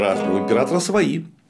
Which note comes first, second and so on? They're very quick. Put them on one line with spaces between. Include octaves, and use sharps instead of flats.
B3 G#3 A#3 C#4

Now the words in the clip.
разные, у императора свои,